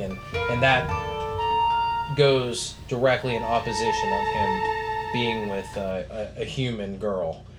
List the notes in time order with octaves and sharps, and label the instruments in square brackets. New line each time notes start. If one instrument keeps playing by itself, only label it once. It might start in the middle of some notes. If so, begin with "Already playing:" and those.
[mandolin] D5
A#4 B4 F5
A4 D5
[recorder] A#5
[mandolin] F5
[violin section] A4 A5 A#5